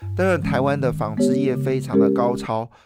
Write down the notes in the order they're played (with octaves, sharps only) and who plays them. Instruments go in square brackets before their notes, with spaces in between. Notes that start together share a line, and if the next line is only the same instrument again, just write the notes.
[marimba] G2
E3 G#3 C#4
D#3
G#3 B3 G4 C#5
C#3
G#3 C#4 G4 A#4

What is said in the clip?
当然台湾的纺织业非常的高超。